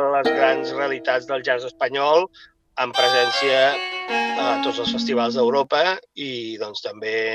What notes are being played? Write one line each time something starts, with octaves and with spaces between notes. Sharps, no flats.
E4 A#4 D#5 G5
G5 D6
C#5 F5
F#4
A#3 G#5
C#4
A#3